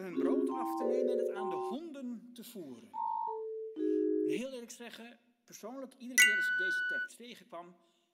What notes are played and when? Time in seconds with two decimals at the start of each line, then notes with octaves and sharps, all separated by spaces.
0.12 C4 C#4 F4 F#4 G#4
0.49 E4 G5 A#5 C6
0.80 F#4 G#4 A4 B4 C5 D5
1.35 F#4 G5 A#5 C6
2.94 A5 A#5 C6
3.27 A4
3.76 D#4 F#4 G#4
6.18 F#6 B6 C#7 F7